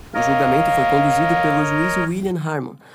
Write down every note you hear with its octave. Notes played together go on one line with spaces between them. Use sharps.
A#4 C#5 D#5 F5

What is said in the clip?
O julgamento foi conduzido pelo juiz William Harmon,